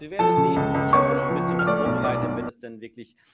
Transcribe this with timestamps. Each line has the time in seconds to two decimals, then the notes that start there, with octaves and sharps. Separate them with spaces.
0.19 F3 A4 A5
0.37 C#3
0.56 C#2
0.74 C#2
0.93 B3 C#5 C#6
1.12 B3
1.30 F3
1.48 F3
1.59 F6
1.67 A3 D5 D6
1.86 B1
2.04 B2 D5 D6
2.22 B1